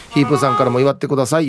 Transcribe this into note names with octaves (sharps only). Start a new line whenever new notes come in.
A#3
B3
F#4
G#4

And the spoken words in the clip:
ヒープさんからも祝ってください。